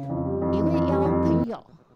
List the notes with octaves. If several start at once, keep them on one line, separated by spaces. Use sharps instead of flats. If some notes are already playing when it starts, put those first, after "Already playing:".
Already playing: C#3
F2
G3
F2
E3
F2
G3
F2
E3